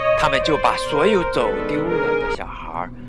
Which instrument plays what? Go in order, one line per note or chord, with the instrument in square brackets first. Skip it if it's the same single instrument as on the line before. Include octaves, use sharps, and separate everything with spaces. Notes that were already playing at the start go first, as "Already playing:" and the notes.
Already playing: [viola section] C#5 D#5
C5 D5
A#4 C5
D#3 G#3 B3 D4 A4 B4
G#4 A#4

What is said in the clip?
他们就把所有走丢了的小孩、